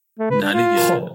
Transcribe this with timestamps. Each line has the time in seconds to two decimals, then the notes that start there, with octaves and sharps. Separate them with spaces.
0.19 A3
0.30 B4
0.42 D4
0.53 F4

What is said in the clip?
نه دیگه خب.